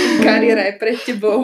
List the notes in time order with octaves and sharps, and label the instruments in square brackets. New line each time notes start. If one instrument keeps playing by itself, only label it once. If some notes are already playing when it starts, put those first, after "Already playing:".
Already playing: [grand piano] D4
[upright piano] A3 C4 D#4